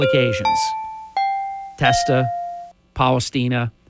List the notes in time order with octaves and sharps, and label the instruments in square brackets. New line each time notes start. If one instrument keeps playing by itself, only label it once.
[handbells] C5
A5
G5
F5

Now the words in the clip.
occasions. Testa, Polistina,